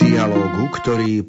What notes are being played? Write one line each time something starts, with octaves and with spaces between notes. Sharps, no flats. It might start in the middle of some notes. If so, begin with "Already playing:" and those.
F3 D#4
F4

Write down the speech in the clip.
dialógu, ktorý